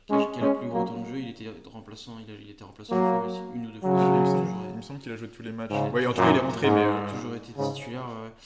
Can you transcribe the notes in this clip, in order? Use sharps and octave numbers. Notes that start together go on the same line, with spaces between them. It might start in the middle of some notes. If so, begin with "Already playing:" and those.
G#3 C#4
G#3 C#4
F#3 A#3
F#3 A#3
C#3 F#3
G#2 C#3
F#2 A#2
G#2
G#2 C#3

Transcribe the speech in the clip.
qui a- qui a Ouais. le plus gros temps de jeu. Il était remplaçant, il, a- il était remplaçant une fois, mais une ou deux fois. Il, me semble, toujours- il me semble qu'il a joué tous les matchs. en tout cas, il est été- rentré, mais. Il euh, a toujours été titulaire.